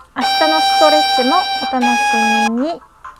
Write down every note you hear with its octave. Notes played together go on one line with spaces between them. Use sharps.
G5
G#5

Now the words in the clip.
明日のストレッチもお楽しみに。